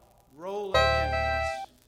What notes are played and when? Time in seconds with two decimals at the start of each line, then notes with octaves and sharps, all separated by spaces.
0.74 D1 C5 E5 G5
1.12 E5